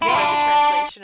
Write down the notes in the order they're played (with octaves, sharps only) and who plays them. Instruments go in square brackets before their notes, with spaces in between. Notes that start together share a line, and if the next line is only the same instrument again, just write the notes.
[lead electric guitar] E4
F4
D4